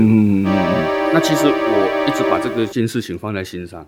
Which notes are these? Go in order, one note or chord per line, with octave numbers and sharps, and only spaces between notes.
D#4 E4 G4 C#5 D5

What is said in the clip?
嗯嗯嗯。那其实我一直把这个件事情放在心上。